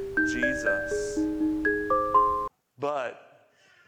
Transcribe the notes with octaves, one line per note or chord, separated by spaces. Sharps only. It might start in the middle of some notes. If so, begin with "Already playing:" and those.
Already playing: G4
D#4 G6
D5 G#6
D5 G6
G#4
D#4
D#4
G#4 G#6
C5 D6
G#4 C6